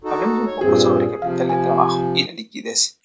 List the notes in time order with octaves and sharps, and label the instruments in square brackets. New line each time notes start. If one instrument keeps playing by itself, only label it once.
[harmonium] D#4 F#4 A4
C#5
[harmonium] G2 A#2 C4 [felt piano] G#4
[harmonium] C3 F3 [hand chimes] F5
[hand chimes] G#5